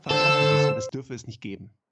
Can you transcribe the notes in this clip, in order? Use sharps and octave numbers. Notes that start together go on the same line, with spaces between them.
D3 A4 C5 E6